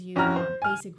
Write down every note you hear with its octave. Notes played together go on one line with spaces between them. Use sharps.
F2 C#4 E4 F#4 A#5 F6
C5
G#5 F6